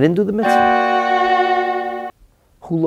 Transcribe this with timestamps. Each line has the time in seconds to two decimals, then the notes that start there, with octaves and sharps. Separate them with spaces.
0.43 A#3 F#4 D5 G5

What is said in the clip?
didn't do the mitzvah. Who